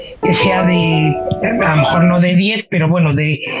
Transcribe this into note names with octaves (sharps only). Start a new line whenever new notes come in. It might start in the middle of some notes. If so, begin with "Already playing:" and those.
A4 A5
B4 B5
E5 E6
A4 A5
F#4 F#5
F#4 F#5
E5
D5
E5
D5 D6
E5 E6
F#6
E5 E6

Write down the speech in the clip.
que sea de, a lo mejor no de 10, pero bueno, de,